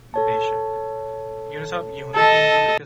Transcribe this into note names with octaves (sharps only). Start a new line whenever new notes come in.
A4 C#5 A5
A4 D#5 A5